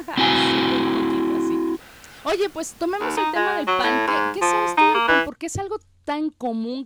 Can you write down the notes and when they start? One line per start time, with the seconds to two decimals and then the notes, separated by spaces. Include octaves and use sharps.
0.18 C4 E4 F#4 G#5
3.00 D#2
3.17 D#4
3.36 G#3
3.67 F#3
3.84 A2
4.07 G#2
4.42 F3
4.77 D#4
4.94 A#3
5.08 E3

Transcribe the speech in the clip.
sí, un poquito así. Oye, pues tomemos el tema del pan. ¿Qué, ¿Qué sabes tú del pan? ¿Por qué es algo tan común?